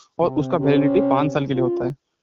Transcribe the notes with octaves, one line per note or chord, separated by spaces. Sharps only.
C3
C3 C#4
F4